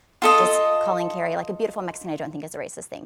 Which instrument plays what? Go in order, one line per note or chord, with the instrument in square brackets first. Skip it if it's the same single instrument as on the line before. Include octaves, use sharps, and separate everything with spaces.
[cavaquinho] F4 A4 D#5